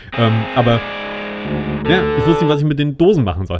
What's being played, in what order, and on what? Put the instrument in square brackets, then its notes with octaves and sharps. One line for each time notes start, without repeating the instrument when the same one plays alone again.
[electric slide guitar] C4 G#4
G#2 G#4 D5
[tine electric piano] D2
[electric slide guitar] D3 [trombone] A4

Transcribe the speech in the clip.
Ähm, aber ja, ich wusste nicht, was ich mit den Dosen machen soll.